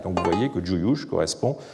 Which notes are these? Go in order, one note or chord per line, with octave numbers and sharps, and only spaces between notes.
F4
A4
G#4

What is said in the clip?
Donc vous voyez que Juyush correspond